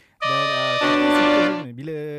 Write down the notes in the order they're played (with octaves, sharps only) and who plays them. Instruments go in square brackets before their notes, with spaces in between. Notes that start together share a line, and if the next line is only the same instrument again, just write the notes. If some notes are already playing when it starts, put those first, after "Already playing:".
[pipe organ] D5 D#5
[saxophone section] B2 C#4 D4
[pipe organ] F4 D5